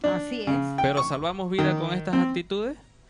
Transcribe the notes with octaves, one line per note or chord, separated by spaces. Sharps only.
D4
C#3
G5
C#6
D#3
C4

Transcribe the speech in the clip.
Así es. Pero salvamos vida con estas actitudes.